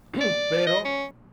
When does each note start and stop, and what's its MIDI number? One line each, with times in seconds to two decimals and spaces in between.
0.21 0.65 74
0.67 0.79 75
0.85 1.05 61